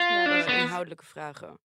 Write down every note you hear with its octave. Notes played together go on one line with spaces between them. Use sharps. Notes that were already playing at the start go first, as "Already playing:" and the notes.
Already playing: F4
D4
B3